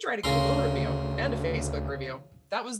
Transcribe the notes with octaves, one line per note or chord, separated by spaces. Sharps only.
D2 C#3 A#4 C6